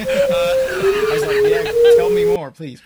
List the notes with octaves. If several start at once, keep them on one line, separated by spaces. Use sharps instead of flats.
C5
C#5
C5
F#4
G4
G#4
A4
G#4
A4
A#4
G#4